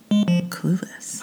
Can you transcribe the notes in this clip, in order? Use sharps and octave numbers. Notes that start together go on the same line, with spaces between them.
G#3
F3